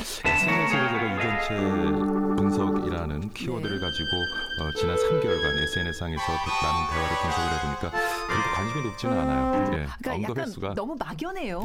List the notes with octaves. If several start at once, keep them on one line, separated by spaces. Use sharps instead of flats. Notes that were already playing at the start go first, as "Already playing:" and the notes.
D3 B3 E5 A5
A3 B3 A#4 C#5
G#4 C#5 F5 G5
B3 F4
G#4 A4 D#5 F5
G3 D4 F#4 A4
G6
A4 B4
G#6
G4 C5 G5 A5 B5 C#6
F#4 G5 A5 C#6 D#6
D4 D#4 G4 B4 C#5 D5
G#4 C5 F#5
F4 A4 A5
D#6
A#4 C5 D5 D6
C4
G2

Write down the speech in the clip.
SNS에서 제가 유전체 분석이라는 키워드를 네. 가지고 어, 지난 3개월간 SNS상에서 대, 나눈 대화를 분석을 해보니까 그렇게 관심이 높지는 않아요. 예, 그러니까 언급 횟수가 너무 막연해요.